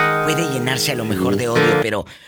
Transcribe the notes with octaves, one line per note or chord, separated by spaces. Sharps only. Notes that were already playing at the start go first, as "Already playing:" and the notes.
Already playing: D#3 G#3 D#4 D#5 F#5
D3 F3 A#3